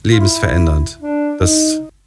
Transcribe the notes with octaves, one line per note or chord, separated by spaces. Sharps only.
F4
E4
D4
D#4